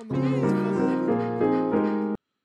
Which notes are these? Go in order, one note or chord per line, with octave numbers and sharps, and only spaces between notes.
C#3 F3 C4
G3 A#3 D#4 A#4
F3 C4 D#4 A#4
A#2 F3 A#3 F4 G#4
F3 C4 D#4 G#4
G#3 D#4 G4 A#4